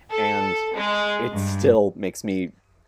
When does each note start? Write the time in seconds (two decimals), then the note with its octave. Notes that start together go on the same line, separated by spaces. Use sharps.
0.11 A4
0.76 G#3
1.33 G2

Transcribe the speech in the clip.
and it still makes me